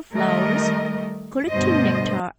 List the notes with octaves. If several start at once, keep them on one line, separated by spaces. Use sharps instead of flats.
D#3 G3 A3 A#4 D#5
G2 B2 D3 A3 C5 D#5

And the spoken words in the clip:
flowers, collecting nectar